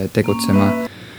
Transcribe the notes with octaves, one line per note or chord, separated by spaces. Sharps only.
A#3 C#4
B4 E5